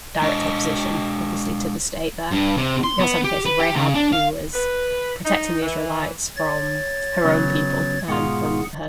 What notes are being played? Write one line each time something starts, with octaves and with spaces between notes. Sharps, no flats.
G#3 D4 D#5
G2
C3
C6
B3
G4
B4
G4
C#3
D4
F5
B4
D#4
E3
C#5 A6
C#3 F#3 B3
G#2 B2 F4 G#4 F#5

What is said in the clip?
direct opposition, obviously, to the state there. You also have the case of Rahab, who was protecting the Israelites from her own people and from her